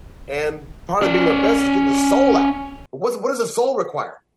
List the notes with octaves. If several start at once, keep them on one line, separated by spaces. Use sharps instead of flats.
C#4 D5